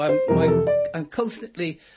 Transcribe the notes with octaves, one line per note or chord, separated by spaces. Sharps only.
C5
F2 C3 E3 A#4
A#4
A4
D5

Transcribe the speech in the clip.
I'm, my, I'm constantly